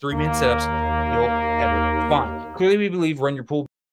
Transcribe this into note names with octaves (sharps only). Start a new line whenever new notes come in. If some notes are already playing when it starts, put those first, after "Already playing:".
D#2 A#3